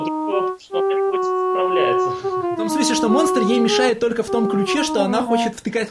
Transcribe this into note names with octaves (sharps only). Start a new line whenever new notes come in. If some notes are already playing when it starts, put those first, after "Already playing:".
Already playing: D#4
F#4
G4
F#4
G4
F#4
F4
E4
D#4
F#4
G4
G#4
G4
F#4
D#4
D#4
C#4
B3
A#3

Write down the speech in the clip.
Другой вопрос, что она не очень справляется. В том смысле, что монстр ей мешает только в том ключе, что она хочет втыкать